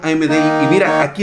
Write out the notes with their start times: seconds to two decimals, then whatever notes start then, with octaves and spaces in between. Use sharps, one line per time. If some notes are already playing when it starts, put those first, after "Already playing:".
0.29 D#3 A#3 D#4
0.85 D#3 A#3 D#4 C#5